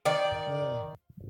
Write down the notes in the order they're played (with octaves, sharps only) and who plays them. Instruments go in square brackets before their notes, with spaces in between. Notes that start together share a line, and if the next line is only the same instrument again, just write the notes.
[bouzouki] D#3 D5